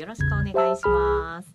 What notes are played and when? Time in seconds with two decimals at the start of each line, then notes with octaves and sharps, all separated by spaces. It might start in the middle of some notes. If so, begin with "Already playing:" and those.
0.19 A1 E2 C#3 G#6
0.54 G4 C5 E5 A5 E6
0.83 C2 G#4 B5 F6